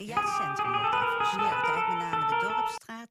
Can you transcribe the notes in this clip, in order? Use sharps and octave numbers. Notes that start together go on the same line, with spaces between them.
G#4
G4
G#4
G4
G#4
A4
B4
A#4
G#4
A4
B4
A#4
A4
A4
A4
A#4
A4